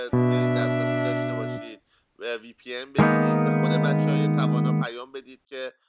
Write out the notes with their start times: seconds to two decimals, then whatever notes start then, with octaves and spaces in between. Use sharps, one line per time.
0.13 B2 D4 E5
2.98 D#3 G#3 A#3 B3 D#4